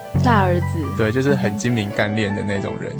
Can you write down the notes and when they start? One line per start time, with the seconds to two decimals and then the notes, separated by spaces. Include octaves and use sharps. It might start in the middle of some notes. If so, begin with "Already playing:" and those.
0.15 F#2 C#3 F#3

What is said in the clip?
大儿子。对，就是很精明干练的那种人。